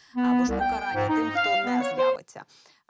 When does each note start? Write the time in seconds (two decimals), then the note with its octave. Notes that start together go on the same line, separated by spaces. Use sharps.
0.16 B3
0.46 C2
0.60 G5
0.93 G#2
1.09 D#4
1.35 F5
1.66 B3
1.81 C#5
1.97 C5